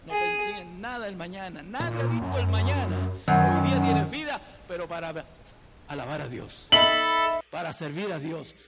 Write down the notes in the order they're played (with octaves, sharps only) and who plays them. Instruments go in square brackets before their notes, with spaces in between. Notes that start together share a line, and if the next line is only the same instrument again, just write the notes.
[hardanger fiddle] G#4
[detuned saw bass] A#2
F#2
[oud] F#2 [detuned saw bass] D#3
[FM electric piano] D#4 E5 B5 [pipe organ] A4 [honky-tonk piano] F#7